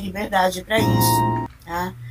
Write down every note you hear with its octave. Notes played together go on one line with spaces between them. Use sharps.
A#1 A2 C4 A#5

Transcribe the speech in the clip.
liberdade para isso. Tá?